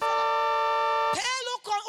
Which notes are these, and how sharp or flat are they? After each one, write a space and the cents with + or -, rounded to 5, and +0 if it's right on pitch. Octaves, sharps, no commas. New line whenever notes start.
A4 +40 D5 +0